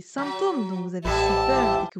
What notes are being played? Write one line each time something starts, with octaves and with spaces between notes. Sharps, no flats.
F#3
A1 G#2 G3 G4 A4 B4 E5 A5
E3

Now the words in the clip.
symptômes dont vous avez si peur et que